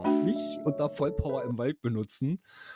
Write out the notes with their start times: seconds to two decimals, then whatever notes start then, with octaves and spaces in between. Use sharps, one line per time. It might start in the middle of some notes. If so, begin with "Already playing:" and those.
0.04 A3 D4 F#4 E5
0.36 E5
0.66 C#5
0.98 A4
1.29 B4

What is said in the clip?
auch nicht unter Vollpower im Wald benutzen.